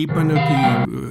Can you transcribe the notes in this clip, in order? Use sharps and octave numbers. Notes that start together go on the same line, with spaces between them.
C3 D#3
F5
G5
C3 G3 D4 F5